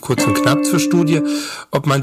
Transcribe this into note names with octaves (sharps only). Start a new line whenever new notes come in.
D4 C5 A5 C#6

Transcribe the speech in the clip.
kurz und knapp zur Studie, ob man